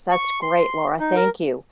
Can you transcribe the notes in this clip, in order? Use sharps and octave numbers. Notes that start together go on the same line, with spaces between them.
C#6
C6
D#4
A#4